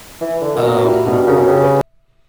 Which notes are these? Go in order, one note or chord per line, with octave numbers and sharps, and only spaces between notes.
E3
D3
A#2
B2 F#4 A#4
A#2 E4 G4
B2 D4 F#4
G4
C#3 F#4 A#4
B2 C#5
C#3 G4 B4
B4